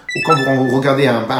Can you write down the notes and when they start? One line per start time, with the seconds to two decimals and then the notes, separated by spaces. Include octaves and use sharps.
0.09 B6
0.16 E7
0.23 A6
0.30 E6
0.37 A6